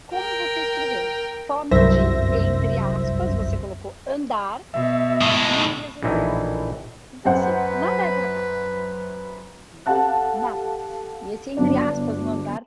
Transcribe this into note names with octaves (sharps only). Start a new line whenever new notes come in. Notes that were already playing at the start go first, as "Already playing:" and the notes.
A#4 G5
G1 C2 F#2 C5 E5 A#6
B2 E5
A2 G#3
A#1 A2 E3 D#4 E4
F#2 B4 C5 F#5
G4 A4 F5 F#5 A5 F#6
G1 F#3 D4 D5